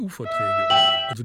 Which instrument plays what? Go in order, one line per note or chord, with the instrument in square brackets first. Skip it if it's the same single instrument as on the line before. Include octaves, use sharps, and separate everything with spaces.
[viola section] E5
[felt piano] G5 [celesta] F#7